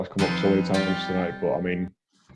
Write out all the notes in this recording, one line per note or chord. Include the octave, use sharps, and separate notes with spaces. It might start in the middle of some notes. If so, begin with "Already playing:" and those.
F2 F3 D#4 B4 C6
G3 F4 G4